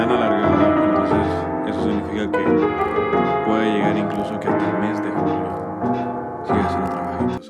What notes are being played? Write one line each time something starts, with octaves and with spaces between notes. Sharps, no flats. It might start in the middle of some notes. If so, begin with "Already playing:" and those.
Already playing: G#1 F#2 D3 F#3 E4 F4
F#4
E4
G1 F2 D3 F#3 E4
D4
D#4
D#4
G4
F2 C3 D#3 G3 A4
D#2 D#3 F#3
B4
D#2 D#3 F#3 A#4
G#4
G4
G#4
E2 C#3 F#3 G#4
A1 G2 E3
A1 G#2 E3 G3 A4
G#1 F#2 D#3 F#3
C#2 B2 G3
F2 C#3 F#3 G4
B2 F#3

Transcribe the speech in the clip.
han alargado, entonces eso significa que puede llegar incluso que hasta el mes de julio siga haciendo trabajitos.